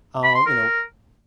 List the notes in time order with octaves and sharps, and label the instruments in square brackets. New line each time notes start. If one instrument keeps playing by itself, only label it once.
[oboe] B5
C6
A#4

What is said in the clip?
um, you know